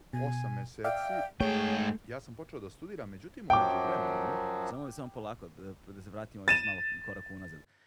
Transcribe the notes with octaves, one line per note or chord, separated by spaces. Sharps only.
B2 G#5
D5 E5 F5 G5
G#2 A3 G#4 C#5 G5
F#2 F3 F#3 G5 D6
A6 D#7 E7